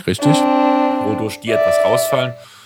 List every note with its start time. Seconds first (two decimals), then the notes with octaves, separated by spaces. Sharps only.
0.20 C4 D4
1.50 D5 E5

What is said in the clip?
Richtig. Wodurch die etwas rausfallen.